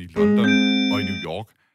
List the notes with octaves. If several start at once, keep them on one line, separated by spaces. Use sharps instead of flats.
G#3
C4 G6 D7